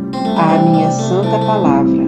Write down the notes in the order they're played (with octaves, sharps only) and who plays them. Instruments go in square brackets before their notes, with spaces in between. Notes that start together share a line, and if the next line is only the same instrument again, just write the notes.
[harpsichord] C4
A3
G3
[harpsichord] E3 [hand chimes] D4 C5 G5
[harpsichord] G3
A3
[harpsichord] A3 [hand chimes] E4 C5 A5
[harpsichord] A3